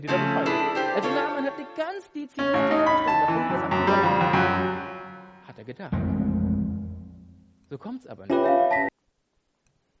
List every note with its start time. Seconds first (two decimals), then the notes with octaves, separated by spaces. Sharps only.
0.07 C#3 F3 A3 C#4
0.46 D4 E4 G#4 A4 B4
0.75 D4 G4 C5
1.03 F4 A4 C#5
2.39 C#4
2.54 A1
2.71 D#4
2.86 B5
3.07 A5
3.28 E3
3.50 F#2
3.71 F#2
3.87 G3
4.04 F2
4.21 F2
4.33 F#2
5.92 A1 F2 G#3 C4
8.30 C#4 F4 G4 B4 E5
8.44 C#5 E5 F5
8.71 A5 A#6 B6